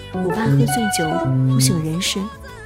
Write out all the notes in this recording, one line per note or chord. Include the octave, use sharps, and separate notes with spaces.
F#3
A4
C#3
F#5
E4
C3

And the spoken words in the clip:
我爸喝醉酒不省人事。